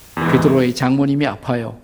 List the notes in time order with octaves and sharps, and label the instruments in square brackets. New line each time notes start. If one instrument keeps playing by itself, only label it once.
[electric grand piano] E2
E3
G#2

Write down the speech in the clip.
베드로의 장모님이 아파요.